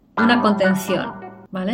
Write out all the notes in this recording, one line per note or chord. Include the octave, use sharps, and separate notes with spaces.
A2 G3 D4
D#4
F#4
D4
A#3
F#4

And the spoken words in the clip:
una contención, ¿vale?